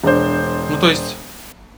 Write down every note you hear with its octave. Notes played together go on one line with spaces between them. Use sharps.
E1 D4 C5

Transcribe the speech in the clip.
Ну, то есть,